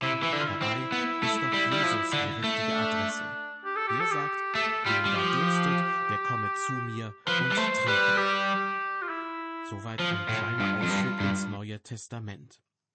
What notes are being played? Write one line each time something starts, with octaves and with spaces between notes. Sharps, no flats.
C3 E4
E3
D3
F4
E4
C4
B3
A3
G3
G3
F3
D3
A3
D4
G4
A4
G4
A4
G4
A3 A4
G3 F4
G3
F3 G4
F3 B4
G3
A3 C5
G3 B4
G4
F4
E4
F3 F4
A2
G2
F2
G2
G2